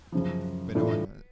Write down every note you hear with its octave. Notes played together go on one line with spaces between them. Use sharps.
F#2 C#3 F3
A2 E3 A3 D4 F4